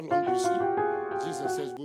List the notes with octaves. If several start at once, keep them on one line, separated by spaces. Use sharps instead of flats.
F4 F5
F#4 F#5
F4 F5
G4 G5
G#4 G#5
G4 G5
F#4 F#5